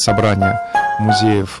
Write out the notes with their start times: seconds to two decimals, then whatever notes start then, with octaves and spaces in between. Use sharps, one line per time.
0.08 F5
0.42 F5
0.75 G#5
1.09 F#5